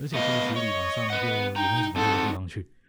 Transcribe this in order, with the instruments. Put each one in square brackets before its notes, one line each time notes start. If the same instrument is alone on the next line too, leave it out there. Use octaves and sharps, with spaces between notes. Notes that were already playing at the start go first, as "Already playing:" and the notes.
[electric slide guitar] A3 B3 F5 [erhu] D#5
[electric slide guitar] C#5 [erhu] D#5
[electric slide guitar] B4 F#5
[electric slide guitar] D#4 A#5 [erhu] G5
[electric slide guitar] C4 D#4 F#5 [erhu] A4